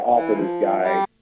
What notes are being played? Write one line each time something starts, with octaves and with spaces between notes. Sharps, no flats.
E3
F3
G3